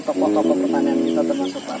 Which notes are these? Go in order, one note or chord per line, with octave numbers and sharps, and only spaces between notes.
F#2
G#2
E2
F#2
E2
F#2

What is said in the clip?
tokoh-tokoh pertanian kita termasuk Pak